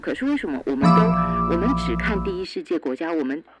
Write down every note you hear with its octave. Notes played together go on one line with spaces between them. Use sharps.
A#1 E3 F3 B5 D6 E6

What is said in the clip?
可是为什么我们都我们只看第一世界国家，我们